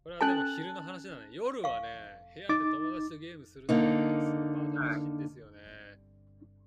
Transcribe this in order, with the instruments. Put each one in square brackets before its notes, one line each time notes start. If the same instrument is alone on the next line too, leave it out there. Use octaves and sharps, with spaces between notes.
[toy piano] C#4 A4 G#5 [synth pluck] A5 F#6
[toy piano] F5 C#6
[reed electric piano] D#4 D6 A6
[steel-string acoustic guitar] D3 A#3 D#4